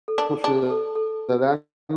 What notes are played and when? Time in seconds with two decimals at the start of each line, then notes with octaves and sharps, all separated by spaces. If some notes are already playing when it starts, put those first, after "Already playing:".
0.08 A4
0.18 D4 A#4
0.44 D4 G#4
0.70 A4
0.95 A4